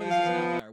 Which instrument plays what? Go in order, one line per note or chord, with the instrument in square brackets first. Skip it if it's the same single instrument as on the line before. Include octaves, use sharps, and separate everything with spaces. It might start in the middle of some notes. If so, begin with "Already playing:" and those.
Already playing: [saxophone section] F3
[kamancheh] F5
[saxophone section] B3